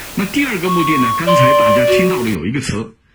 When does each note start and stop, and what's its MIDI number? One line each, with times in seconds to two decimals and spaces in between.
0.66 1.20 85
1.27 2.14 74
1.27 1.75 84
1.88 2.22 66